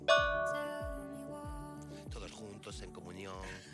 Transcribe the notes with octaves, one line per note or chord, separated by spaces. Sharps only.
D5 E5 C#6 D6 F#6